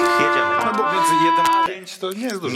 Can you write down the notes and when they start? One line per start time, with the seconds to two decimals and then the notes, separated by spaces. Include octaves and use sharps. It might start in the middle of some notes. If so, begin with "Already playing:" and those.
Already playing: D4 F4
0.59 A#3
0.71 C4
0.82 D4
0.94 E4